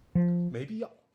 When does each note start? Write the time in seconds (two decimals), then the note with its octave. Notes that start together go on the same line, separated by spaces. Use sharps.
0.15 F3